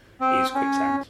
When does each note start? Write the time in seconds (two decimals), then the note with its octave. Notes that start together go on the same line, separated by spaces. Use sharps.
0.21 C4
0.55 C#4